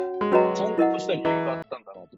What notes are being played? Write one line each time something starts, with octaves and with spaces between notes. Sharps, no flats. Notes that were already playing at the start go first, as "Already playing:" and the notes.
Already playing: C#4 F#4 C#5 F#5
G#3
F#3 C#4 F#4 B4 D#5 A#5
E4 A#4 D#5 F#5
E3 G#4 D#5 A#5